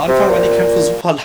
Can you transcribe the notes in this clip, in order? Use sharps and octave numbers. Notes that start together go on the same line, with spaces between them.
C3
A#2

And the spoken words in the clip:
Anfang waren die Kämpfe super